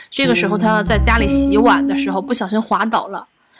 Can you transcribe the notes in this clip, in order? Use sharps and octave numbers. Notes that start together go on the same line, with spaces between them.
F3
C2
C#4